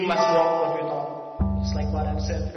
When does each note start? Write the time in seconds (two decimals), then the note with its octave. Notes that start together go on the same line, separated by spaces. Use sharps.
0.16 E5 A5 D6
1.39 C#2 F#2 G3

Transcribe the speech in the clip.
must walk what we talk. It's like what I've said